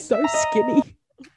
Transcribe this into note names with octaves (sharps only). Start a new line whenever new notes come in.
E5
A#5
D#5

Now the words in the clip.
So skinny.